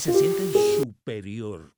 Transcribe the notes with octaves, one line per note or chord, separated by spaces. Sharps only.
F4
G4
G#4